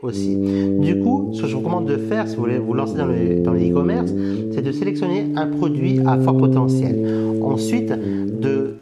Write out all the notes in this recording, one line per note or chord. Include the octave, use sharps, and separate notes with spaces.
G2
A2
A2
F2
G2
A2
D3
C3
A2
G2
A2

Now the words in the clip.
aussi. Du coup, ce que je vous recommande de faire si vous voulez vous lancer dans le e-commerce, c'est de sélectionner un produit à fort potentiel. Ensuite, de